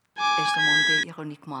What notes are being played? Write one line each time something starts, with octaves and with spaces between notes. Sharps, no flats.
G#5 D6
G#6 B6